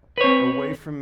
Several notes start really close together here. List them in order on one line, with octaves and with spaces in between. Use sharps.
B4 C#5 C4